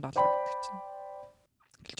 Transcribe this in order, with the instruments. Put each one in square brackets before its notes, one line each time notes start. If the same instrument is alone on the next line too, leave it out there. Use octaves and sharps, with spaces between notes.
[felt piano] C5 D5 G5 B5